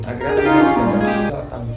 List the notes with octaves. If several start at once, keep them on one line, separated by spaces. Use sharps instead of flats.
A#4
G#4
G4
D#4 F4
C#4
A#3
G3
G#3
G#4
G4